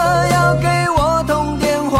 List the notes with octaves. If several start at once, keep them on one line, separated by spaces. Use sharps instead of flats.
C#3 C#5
B4
C#5
C#3
B4 D#5
B3